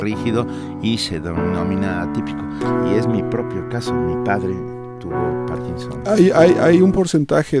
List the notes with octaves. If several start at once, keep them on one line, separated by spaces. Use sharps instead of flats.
F#2 D3 B3
D2 D3 A3 D4
B2 B3 E4
B2 B3 F#4
B2 F#3 B3 F#4
A2 E3 B3 F#4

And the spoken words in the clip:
rígido y se denomina atípico. Y es mi propio caso. Mi padre tuvo Parkinson. Hay, hay, hay, un porcentaje